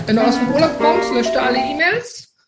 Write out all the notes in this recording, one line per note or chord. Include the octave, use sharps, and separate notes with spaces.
B3 C#4
B4
D#4
D5
A#3 G4
G4
F#4
E5
A#3 F#4
G5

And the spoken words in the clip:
Wenn du aus dem Urlaub kommst, löscht du alle E-Mails